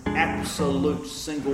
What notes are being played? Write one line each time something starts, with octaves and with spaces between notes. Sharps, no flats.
C2 F2 G#3 D4
D1 G1 F2 F3